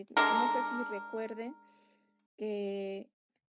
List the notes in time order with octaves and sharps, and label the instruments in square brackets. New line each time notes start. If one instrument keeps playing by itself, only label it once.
[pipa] G#3 D4 A4 A#4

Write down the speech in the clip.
Eh, no sé si recuerden que